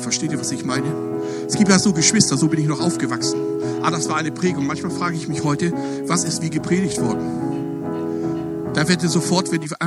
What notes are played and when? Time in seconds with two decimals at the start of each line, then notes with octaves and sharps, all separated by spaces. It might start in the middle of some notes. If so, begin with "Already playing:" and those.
Already playing: B2 B3 F#4
0.27 G#2 F#3 B3 E4
0.68 B2 G#3 E4
1.11 C#3 G#3 B3 E4
1.52 C#2 C#3 G#3 C#4 F#4
1.95 C#3 F#3 E4
2.36 C#3 G#3 E4
2.78 B2 B3 E4
3.20 C#3 G#3 E4
3.62 B2 G#3 B3 E4
4.04 B2 B3 E4
4.46 F#2 C#3 G#3 C#4 E4
4.87 C#3 F#3 C#4 E4
5.30 E2 C#3 E3 G#3
5.72 C#3 G#3 C#4
6.14 G#2 E3 B3
6.55 C#2 B2 G#3
6.97 E2 B2 B3 E4
7.39 C#3 E3 C#4
7.81 G#2 E3 G#3 B3 E4
8.23 E2 C#3 G#3 E4
8.65 E2 B2 F#3 B3
9.07 C#3 G#3 C#4 E4
9.49 E4